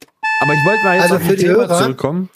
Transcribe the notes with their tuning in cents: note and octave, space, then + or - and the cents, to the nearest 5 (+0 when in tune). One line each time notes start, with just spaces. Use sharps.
A5 -10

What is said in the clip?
Aber ich wollte mal jetzt Also auf für die Thema Hörer- zurückkommen.